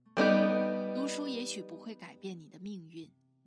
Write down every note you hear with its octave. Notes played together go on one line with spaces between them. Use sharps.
G3 B3 D#4 G4